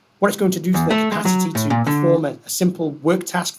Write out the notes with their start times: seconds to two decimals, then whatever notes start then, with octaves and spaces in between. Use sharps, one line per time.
0.74 E2
0.90 A3
1.12 G#3
1.25 F#3
1.55 A2
1.70 A#2
1.87 D3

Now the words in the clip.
what it's going to do to their capacity to perform a, a simple work task